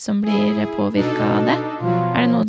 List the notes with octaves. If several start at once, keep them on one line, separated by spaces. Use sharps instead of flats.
E4 G#4
B2 D4 D#4 A4
B2
B2 F3 F#3 F4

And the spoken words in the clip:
som blir påvirka av det. Er det noe